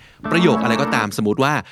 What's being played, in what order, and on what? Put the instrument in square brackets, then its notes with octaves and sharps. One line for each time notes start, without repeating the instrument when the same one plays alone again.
[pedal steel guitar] A3 [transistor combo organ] D4
[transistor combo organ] C#4
A#3 D4
C#4 E4
[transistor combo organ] A#3 D4 [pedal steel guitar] A4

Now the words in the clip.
ประโยคอะไรก็ตามสมมติว่า